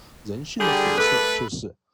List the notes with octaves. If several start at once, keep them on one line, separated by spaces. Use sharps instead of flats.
D3 G3 G4 G#4
A3 A4 B4